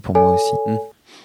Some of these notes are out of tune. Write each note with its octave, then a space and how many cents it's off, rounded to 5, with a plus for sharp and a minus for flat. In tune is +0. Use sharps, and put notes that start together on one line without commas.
A4 +5 C#5 +30 G#5 +0